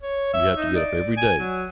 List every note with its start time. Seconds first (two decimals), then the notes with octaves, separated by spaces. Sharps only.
0.02 C#5
0.33 E5
0.55 D#4
0.76 D5
1.17 G#5
1.38 F#3